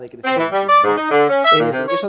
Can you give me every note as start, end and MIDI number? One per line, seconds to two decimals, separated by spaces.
0.25 0.35 60
0.36 0.46 52
0.52 0.62 55
0.68 0.82 74
0.84 0.94 44
0.98 1.06 63
1.11 1.25 50
1.30 1.40 61
1.45 1.58 76
1.59 1.68 46
1.71 1.82 48
1.88 2.01 73